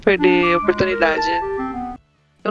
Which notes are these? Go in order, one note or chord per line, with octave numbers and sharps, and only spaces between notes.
D4
D6
G#3
A#4
A5
G4
C4
B3